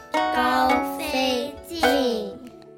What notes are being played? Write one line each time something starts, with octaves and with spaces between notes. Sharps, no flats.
D#4 F#4
F#3 C#4
B4 E5 F#5 G5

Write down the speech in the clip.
高飞尽，